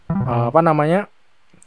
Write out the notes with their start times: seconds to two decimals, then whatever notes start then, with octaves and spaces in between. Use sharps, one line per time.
0.10 E3
0.15 G3
0.20 B2
0.26 C3
0.31 B2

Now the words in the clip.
uh, apa namanya